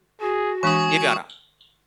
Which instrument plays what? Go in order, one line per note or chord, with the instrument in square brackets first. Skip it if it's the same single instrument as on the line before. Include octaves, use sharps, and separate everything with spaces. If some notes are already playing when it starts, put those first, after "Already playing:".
[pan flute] F#4 [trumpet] G#4
[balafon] E3 G#3 D4 [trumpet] G#5 [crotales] C#6 D#6